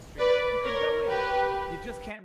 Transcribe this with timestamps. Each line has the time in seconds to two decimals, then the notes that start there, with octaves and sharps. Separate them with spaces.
0.18 B4 D5
0.64 A#4 C#5
1.08 G4 B4